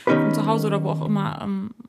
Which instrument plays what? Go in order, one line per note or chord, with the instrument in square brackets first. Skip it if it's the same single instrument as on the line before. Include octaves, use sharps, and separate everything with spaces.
[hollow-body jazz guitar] D#3 B3 C#4 D#4 G4 B4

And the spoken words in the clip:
von zu Hause oder wo auch immer ähm,